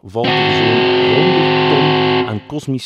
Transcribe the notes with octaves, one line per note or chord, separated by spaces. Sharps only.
C4 F#4